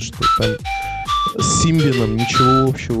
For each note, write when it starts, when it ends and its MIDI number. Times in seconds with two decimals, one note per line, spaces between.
0.22 0.37 88
0.42 0.56 71
0.65 1.06 79
1.07 1.28 86
1.39 1.65 86
1.79 1.89 70
1.92 2.16 67
2.18 2.29 79
2.33 2.59 88